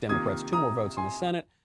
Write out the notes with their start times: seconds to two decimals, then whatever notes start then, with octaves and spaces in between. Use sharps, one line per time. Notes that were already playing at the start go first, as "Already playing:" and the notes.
0.09 C3 D#3 A#3 F4 D#6 G#6
0.53 A#5 D#6
0.97 G#5 C6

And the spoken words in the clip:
Democrats two more votes in the Senate,